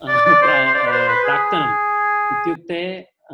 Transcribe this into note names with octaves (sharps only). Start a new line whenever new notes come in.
D5
D5
C5
C5
D5
B4
C5
B4
G#4